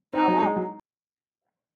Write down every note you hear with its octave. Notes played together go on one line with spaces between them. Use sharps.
C4 D#4
F#3
G#3
F#3